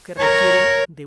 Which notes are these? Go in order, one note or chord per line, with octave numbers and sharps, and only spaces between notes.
A#4 C#5